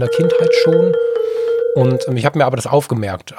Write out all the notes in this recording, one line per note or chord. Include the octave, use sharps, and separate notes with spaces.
A#4
B4
A#4
B4
A#4
B4
A#4
B4
A#4
A#4
A4
A#4
A#4
B4
C5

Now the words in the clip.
der Kindheit schon. Und ich habe mir aber das aufgemerkt.